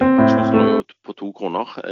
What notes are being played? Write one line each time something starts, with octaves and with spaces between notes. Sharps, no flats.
C4
A2
C4
A3